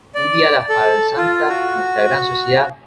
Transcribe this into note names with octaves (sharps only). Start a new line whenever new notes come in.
D5
A4
F4
F#4